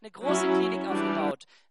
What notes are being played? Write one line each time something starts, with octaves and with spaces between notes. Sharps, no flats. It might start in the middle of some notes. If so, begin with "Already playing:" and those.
F#3 C#4 E4
E3 G3 D4 G4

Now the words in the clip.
eine große Klinik aufgebaut.